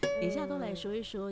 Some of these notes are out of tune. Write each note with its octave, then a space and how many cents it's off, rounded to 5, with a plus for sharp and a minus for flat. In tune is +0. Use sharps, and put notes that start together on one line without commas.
C#5 +45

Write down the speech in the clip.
等一下都来说一说。